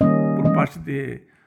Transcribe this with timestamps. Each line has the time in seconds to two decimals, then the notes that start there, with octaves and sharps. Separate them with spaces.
0.01 D#3 G3 A#3 C#4 D#5
0.44 E3 G#3 C#4 D#5